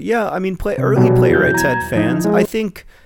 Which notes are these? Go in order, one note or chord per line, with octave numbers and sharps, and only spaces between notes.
C3
B2 F#3 G3
E2 E3 G6
A#5 G#6
F3 D#4 E4
G#3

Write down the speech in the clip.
Yeah, I mean, play, early playwrights had fans. I think